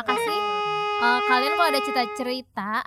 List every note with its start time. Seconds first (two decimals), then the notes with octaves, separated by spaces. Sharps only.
0.08 G#4
0.17 A#4
0.28 G#4